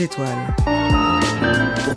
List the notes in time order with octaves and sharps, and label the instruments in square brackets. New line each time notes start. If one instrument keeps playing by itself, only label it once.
[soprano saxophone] G4
[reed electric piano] D4 [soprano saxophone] A#5
[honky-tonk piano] F1 D#6
[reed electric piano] A#2 [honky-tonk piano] C4 G6 [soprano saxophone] D5
[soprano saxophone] E4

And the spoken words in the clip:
étoiles. Pour